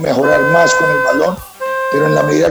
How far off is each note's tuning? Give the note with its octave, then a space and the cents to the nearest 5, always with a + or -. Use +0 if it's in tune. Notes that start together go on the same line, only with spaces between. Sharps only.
C5 -40
C5 +15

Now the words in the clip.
mejorar más con el balón, pero en la medida